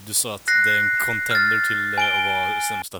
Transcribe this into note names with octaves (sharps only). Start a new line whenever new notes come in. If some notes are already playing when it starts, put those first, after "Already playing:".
F#6 A#6 C7
F6 A6
G#5 D7 G7